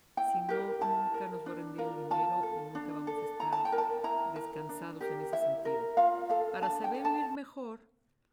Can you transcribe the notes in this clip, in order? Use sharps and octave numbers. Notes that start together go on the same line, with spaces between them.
E4 G5
G4 A#4
E4 A5
A#4
D4
F4 A#4
F4 A5
A4
D4
A4
E4 A#5
A5
G5
A#4
A5
E4 A#5
A#4
D4
G4 A#4
E4 E5
A#4
F4 F5
A4 F5
D4 A5
G5
A4
A5